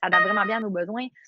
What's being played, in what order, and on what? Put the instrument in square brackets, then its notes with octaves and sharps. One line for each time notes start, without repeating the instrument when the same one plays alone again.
[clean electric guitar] D#5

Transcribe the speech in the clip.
s'adaptent vraiment bien à nos besoins.